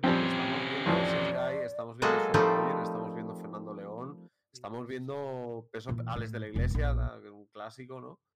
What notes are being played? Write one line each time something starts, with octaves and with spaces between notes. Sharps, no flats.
F2 F3 G3 C4 C#4 G4
A1 F2 F3 D5
F#3 G#3 A#3 F#4 A4 D#5
F3 G3 A3 A#3 C4 D#4
A#2 E3
A2
E1 F#2
A#1 A#2